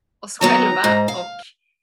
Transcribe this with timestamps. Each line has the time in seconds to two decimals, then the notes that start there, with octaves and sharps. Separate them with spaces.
0.41 D#3 F#3 B3 A#5
0.84 G#2
1.08 F5